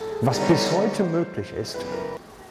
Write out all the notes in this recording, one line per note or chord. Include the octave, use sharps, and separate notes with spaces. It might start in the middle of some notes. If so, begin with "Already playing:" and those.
Already playing: A4
G#4
D3 G3 B3 D#4 D5
C#5
A4
D#5
C#5
C5
F#2 C#3 E3 G3 B3 B4
A#4